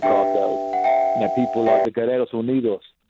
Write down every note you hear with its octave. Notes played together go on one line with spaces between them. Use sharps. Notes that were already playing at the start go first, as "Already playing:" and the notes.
D4 G4 B4 E5 G5
F#5
E5 G5
G4 B4 D5 E5 G5